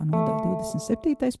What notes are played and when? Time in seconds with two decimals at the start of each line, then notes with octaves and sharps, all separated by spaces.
0.13 A3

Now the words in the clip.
nodaļa 27.